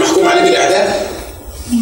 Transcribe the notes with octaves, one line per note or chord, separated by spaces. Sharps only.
F5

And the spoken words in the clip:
محكوم عليه بالاعدام